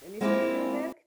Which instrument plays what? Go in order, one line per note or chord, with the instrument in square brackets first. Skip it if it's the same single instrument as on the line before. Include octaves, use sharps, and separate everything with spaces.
[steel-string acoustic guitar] G#3 A#3 C4 E4 F4 G4